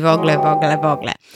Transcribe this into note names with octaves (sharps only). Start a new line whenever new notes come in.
G#3
F#3
G4
E3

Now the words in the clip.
w ogóle, w ogóle, w ogóle.